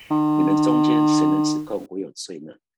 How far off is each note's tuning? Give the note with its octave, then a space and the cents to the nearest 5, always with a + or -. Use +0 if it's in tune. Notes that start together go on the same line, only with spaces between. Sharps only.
D#3 -40